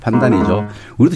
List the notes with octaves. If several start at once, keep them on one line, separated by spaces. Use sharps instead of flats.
G#2
G#3
F#2
G#2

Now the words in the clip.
판단이죠. 우리도